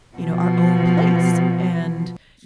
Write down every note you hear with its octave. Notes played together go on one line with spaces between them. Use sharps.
B2 F3